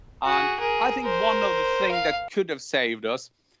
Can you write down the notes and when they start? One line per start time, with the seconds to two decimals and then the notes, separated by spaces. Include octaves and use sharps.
0.25 F#4 G#4
0.60 G#4 A#4
1.01 A#4 C5
1.91 F5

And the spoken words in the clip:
And I think one of the things that could have saved us